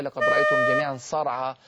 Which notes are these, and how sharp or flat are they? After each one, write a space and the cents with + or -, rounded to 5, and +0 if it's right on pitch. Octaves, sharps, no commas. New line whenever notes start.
D#5 -40